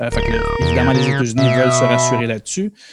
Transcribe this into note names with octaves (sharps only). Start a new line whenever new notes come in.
D1 A#4
E2
C#3
B2 E5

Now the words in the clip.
Euh, fait évidemment, les États-Unis veulent se rassurer là-dessus.